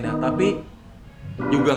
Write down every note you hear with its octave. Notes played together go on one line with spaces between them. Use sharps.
D#3 B3 D#4
B2 G3 D4 F4 B4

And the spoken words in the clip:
ya tapi juga